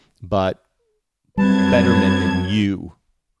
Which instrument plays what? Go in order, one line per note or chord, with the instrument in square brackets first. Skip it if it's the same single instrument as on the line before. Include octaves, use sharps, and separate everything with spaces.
[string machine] F#2 G#6 [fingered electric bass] G3 C4 [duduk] B4 [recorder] A5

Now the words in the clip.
but better men than you,